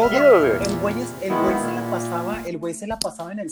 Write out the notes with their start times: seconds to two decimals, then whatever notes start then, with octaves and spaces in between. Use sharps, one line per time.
0.02 G3 E5 F6
0.37 E2 A#2
1.29 D#3 G#3 B3 E4
1.60 A#2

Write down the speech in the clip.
Todo- tejidos, güey. El güey, es- el güey se la pasaba, el güey se la pasaba en el